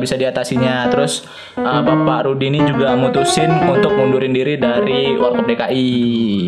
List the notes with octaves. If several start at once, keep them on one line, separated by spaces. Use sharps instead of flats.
A#3
B3
B3
D3 D4
D#3 D#4
D3 D4
A#3
B3
B3
F4
F#4
F4
F#4
F3 F4
G#3 G#4
G#3 G#4
A#3
G#3 G#4
B3 B4
A#3 A#4
B3 B4
A#3 A#4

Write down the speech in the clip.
bisa diatasinya. Terus uh, Bapak Rudi ini juga mutusin untuk mundurin diri dari Warkop DKI.